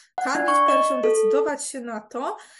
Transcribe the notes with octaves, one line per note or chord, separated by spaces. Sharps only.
F#5
D4
C#6
D#5
A4